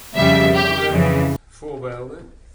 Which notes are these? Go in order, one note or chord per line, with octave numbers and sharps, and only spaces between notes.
F2 C#3 G3 E5
G4
F2 C#3 E3